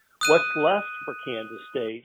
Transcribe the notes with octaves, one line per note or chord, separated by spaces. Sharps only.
D#6 F#6 D#7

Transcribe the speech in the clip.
what's left for Kansas State.